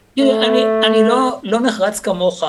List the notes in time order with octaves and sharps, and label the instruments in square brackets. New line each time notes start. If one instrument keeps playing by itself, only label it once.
[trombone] A3